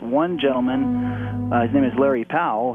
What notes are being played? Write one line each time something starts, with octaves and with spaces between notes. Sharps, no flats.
G#1 G#2 B3
A3